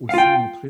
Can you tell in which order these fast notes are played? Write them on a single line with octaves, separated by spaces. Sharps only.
F5 F4 G5